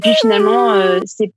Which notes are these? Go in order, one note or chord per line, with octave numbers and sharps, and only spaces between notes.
D#5
A4
G4